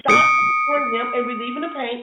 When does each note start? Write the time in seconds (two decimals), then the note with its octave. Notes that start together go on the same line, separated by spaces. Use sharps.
0.08 D#6 C#7 D7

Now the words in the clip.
stop for them and relieving the pain.